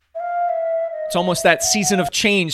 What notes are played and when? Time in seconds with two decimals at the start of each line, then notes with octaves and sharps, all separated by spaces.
0.15 E5
0.20 F5
0.49 E5
0.92 D#5
1.34 E5
1.63 F#5
1.82 F#5
1.92 F5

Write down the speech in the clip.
It's almost that season of change.